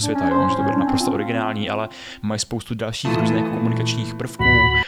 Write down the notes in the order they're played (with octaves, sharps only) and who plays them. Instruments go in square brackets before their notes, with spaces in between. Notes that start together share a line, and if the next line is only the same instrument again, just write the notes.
[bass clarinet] D4
C#4
C5
A2
C#4
D4
C4
F4
C4
[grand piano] E3 A3 [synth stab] F4 A5 D#6
[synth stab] A#2
[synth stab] A1 D2 A2 [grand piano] F#4 [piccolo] B5